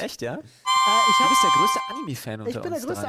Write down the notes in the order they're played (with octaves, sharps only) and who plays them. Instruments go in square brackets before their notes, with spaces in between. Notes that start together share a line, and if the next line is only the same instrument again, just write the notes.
[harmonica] G5 C6 D6